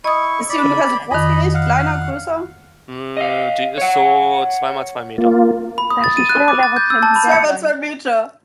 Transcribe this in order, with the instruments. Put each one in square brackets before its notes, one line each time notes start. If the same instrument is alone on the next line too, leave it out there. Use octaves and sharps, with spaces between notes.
[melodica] E4 C#6 [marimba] D#5 D#6
[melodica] D5 B5
[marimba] F2 D#3 [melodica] D#5 B5
[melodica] F5 F#5
[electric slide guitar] D#5 F5
C#5 F#5
[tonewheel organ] A#3 F4
[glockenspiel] B5
D#6
A6
D#7
F#6
D6
A6
G6
E6
A5
B5
C#7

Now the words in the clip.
Ist die ungefähr so groß wie ich? Kleiner, größer? Äh, die ist so zweimal zwei Meter. Das ist die Feuerwehrrutsche hinten. Zwei mal zwei Meter.